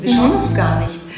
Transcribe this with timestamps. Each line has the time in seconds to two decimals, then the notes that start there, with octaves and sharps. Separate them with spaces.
0.11 A1 A2 E3 G5
0.22 E5
0.33 G5
0.44 A1 A2 E3